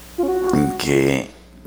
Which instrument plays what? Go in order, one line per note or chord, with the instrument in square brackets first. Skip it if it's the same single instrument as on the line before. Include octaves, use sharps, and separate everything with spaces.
[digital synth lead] F4
C#4
F#4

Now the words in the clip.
que